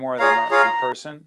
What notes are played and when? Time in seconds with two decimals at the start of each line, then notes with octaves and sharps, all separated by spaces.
0.19 F4 G#4 C#5 F5 A#5
0.50 F4 G#4 C#5 F5 A#5